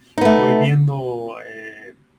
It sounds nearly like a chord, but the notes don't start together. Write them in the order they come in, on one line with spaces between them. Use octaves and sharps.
D#4 B3 A3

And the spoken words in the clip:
prohibiendo eh,